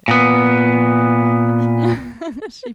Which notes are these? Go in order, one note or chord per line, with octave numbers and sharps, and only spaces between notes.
A#2 B3